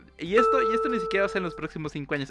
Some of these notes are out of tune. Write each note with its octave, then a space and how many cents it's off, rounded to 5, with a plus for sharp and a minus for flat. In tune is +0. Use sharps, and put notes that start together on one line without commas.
A4 +25 E6 +0